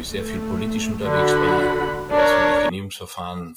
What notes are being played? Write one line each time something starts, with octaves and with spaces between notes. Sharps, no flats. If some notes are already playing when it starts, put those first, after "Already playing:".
A3
D3 F#4 F#5 B5
D4 A#4 C#5